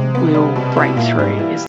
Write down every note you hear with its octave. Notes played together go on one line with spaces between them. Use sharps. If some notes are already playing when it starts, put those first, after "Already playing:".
Already playing: C3 G#3
B3
G3
B2
E4
A#2 A#3
G#2 G3
E3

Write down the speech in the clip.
will break through. It's